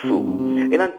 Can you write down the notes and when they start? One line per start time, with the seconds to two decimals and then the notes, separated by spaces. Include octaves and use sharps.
0.03 C3
0.15 G#2
0.26 F#2
0.38 C3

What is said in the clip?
voel. En dan